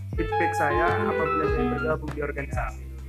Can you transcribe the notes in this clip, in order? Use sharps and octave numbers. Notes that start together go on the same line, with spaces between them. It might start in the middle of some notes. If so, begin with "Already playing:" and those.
A4
G#5
G#5
F4
A4
G#3
B4
E6
G#4
B3
F6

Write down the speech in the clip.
feedback saya apabila saya bergabung di organisasi?